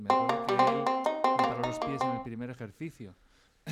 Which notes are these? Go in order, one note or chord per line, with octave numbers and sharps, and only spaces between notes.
C4
A#3
G3
C4
A#3
C4
D#4
C4
C4
A#3
D#4
A#3
C4